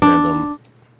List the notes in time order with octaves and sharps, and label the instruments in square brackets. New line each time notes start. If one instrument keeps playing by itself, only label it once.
[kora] D4